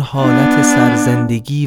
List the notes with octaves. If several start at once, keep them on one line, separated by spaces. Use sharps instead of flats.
B3 D4